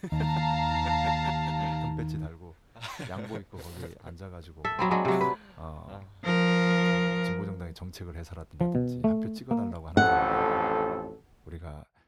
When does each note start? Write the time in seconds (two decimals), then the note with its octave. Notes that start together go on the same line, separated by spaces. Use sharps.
0.12 D#2 F5 A5 A#5
4.65 A4 E5
4.79 F#3 B3 C4
4.91 F#3 G#3 D4
5.05 C3 F#3
5.21 B4
6.24 F3 A#4
8.61 F3
8.75 B2
9.04 A3
9.51 A#3
9.97 A1 F2 A4 F#5